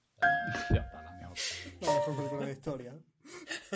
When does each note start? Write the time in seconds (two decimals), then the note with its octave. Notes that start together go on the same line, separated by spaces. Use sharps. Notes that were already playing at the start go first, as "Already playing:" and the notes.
0.22 F5 G6 G#6
1.87 D5 A#5